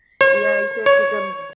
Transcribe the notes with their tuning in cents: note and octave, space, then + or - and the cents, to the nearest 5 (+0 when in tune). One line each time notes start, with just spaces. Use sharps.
C#5 -40
C#5 +10